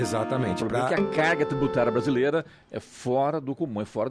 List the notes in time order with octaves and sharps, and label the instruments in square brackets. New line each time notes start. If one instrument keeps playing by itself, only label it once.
[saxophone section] A#3 D#4 F4
[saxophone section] F#3 C4 A4 [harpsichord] G3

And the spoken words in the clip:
Exatamente. O problema pra... é que a carga tributária brasileira é fora do comum, é fora...